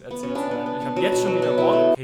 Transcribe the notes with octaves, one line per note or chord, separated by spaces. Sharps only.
B3
C#4
B3 D4
B3
B3
B3
F#3
B2
F#3
B3
F#3 E4
A3